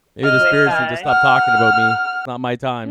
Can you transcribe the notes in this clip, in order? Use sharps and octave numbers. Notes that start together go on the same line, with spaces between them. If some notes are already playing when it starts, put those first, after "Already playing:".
D#5 F6
F#5 F6